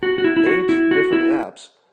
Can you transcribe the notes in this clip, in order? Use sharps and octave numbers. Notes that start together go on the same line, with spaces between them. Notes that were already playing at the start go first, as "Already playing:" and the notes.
F#4
F#4
E4
E4
F#4
E4
F#4
E4